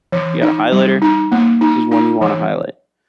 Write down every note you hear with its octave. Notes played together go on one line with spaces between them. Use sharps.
E3
D#4
G3
D#4
A#3
D#4
D#4
E3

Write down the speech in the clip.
if you got a highlighter, this is one you want to highlight.